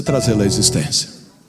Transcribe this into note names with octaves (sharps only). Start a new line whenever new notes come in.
E1 E5
E1
B2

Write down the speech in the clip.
trazê-la à existência.